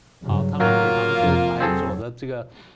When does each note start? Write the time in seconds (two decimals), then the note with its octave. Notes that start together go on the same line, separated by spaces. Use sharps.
0.22 G2 C#3 F#3
0.60 A2 F#3 A#3 F4 A#4
1.18 F2 C3 F3
1.60 F#3 C4 G#4 A4